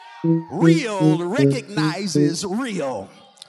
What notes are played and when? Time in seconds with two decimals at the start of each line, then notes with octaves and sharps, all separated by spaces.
0.24 E3
0.61 E3
1.00 D#3
1.38 C#3
1.77 D#3
2.15 D3